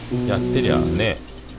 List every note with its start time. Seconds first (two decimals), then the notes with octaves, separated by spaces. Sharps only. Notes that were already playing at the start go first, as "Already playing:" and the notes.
0.11 B2
0.39 F#3
0.68 E2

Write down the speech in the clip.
やってりゃね